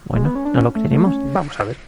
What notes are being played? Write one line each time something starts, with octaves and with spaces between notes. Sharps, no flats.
G#3
B3
C#4
D4
C#4
A3
A3
C#4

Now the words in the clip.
bueno, no lo creeremos. Vamos a ver.